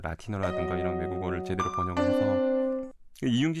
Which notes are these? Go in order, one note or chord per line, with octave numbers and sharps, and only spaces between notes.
F#3 D#5
D6
C4 D4